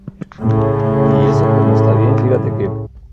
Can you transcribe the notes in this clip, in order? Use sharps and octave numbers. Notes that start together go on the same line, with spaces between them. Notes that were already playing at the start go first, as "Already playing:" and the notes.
A2 C#3